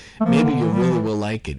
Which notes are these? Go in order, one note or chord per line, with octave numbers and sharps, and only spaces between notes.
A3
F3 A#3
E3
D3
E3
G3
F3
E3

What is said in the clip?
Maybe you really will like it.